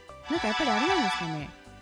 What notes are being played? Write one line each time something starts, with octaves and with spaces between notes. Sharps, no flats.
F#5 A5 B5 D6 E6 G#6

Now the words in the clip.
なんかやっぱりあれなんですかね？